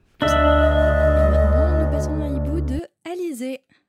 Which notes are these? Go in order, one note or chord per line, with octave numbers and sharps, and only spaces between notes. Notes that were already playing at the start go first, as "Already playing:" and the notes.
D2 D4 D#5 E5